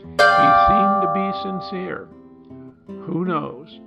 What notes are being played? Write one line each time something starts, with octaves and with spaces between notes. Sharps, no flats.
D5 F5 G5